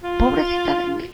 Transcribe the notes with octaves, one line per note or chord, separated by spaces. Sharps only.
F4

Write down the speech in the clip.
pobrecita de mí.